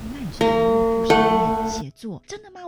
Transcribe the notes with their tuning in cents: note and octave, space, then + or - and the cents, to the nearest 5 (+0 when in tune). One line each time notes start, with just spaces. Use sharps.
A#3 -40 A#5 +0
A3 +10 F#5 -15